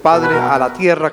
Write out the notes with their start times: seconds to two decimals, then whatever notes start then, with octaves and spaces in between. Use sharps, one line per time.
0.12 B2 A4
0.23 B4
0.32 B2 A#4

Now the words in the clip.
padre a la tierra